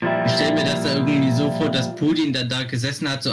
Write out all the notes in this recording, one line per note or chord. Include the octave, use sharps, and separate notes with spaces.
A#2 F3 G3 E4